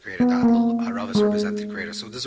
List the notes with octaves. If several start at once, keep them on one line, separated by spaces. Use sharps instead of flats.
B3
A#3
G#3